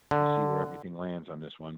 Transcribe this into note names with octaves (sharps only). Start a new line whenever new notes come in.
D3